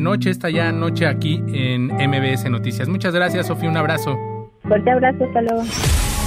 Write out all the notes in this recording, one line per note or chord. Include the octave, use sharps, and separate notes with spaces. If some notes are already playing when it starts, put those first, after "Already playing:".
Already playing: B2 F#3
A2 E3 G3
A2 G3 G4
A2 G3 E4
E4
F#4
G4
G4
A4
F#2 E3 G3
C5